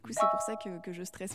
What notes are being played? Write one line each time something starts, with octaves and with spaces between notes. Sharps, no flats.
D#5 E5 G#5 C#6 E6